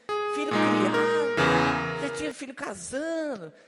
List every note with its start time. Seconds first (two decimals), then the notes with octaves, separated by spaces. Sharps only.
0.09 G#4
0.51 A#2 G#3 D#4
0.94 A#4
1.37 E2 C#3 E3